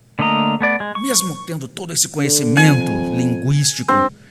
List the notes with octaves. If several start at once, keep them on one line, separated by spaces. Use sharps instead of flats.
D3 A3 A#3 D#5 A#5
A3 B3 D5
G#3
C#6
D3
F2 G#5
G2 C4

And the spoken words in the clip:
mesmo tendo todo esse conhecimento linguístico,